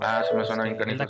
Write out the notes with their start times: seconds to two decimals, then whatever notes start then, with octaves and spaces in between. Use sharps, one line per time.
0.03 D5
0.12 E5
0.21 B4
0.31 A4